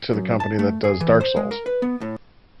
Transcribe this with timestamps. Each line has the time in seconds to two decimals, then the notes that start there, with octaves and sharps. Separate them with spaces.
0.13 F#2
0.40 A5
0.59 A3
0.84 G#4
1.01 E3
1.21 C5
1.36 G#3
1.51 A#4
1.66 B4
1.82 B3
2.01 A2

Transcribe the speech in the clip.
to the company that does Dark Souls.